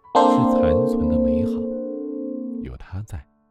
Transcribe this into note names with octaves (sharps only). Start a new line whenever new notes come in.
A#3 C4 D4 A4 C5